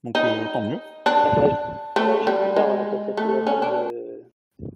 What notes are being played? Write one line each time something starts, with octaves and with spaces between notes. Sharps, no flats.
D#4
D4
A3
G3
G#3
A3
C#4
D4